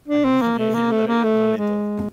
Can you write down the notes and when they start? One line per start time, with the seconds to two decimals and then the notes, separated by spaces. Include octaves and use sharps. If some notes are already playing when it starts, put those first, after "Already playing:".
0.08 D4
0.24 C4
0.42 A#3
0.59 A3
0.74 A#3
0.91 A3
1.07 A#3
1.24 A3
1.58 G#3